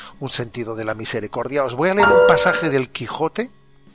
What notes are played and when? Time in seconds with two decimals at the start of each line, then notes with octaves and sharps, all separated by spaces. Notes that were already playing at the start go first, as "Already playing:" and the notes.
1.99 A#5
2.03 F6
2.06 D5
2.10 B4